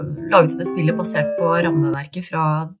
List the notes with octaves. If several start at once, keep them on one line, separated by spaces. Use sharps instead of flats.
E4
C4
G4
A3
D5
G4
E4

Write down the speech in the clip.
laget dette spillet basert på rammeverket fra